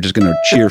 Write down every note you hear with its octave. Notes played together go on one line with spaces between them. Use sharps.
E5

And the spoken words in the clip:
just going to cheer